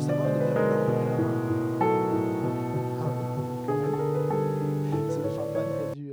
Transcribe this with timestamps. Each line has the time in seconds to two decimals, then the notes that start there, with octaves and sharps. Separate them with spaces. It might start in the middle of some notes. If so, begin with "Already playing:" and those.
Already playing: B2 D3
0.09 D5
0.24 G#3 C5
0.40 B4
0.56 G#3 A#4
0.87 B2
1.18 A2
1.49 A2
1.80 F#3 A4
2.12 A2
2.43 B2
2.74 B2
3.05 B2
3.37 B2
3.68 D3 G#4
3.83 A4
3.94 A4
3.99 D3 A#4
4.14 B4
4.30 G3 A4
4.61 D3
4.92 A2 A4
5.08 B4
5.23 A2 C#5
5.40 D5
5.55 A2 C#5
5.71 C5